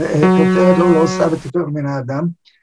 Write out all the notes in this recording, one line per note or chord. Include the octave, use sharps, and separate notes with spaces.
F#3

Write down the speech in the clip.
תפארת לו לא עושה ותפארת מן האדם,